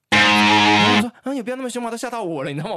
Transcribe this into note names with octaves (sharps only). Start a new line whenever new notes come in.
G#2